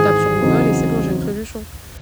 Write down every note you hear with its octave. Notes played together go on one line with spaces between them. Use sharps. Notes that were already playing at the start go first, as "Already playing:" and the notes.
Already playing: G#1 G#2 E3 G#4
E2 C#3 F#3 C4 D#4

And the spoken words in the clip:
tape sur Google et c'est bon, j'ai une solution.